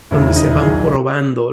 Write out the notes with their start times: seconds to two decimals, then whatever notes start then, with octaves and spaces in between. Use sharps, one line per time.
0.11 E1 D#2 C#3 E4
0.24 E4
0.36 D#4
0.49 E4
0.62 B1 A#2 G#4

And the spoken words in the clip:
donde se van probando